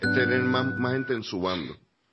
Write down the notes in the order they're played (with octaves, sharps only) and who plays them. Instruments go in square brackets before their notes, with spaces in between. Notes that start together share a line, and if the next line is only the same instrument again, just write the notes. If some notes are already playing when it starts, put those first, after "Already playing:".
[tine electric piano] G#2 F#3 [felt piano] B3 D4 [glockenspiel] F#6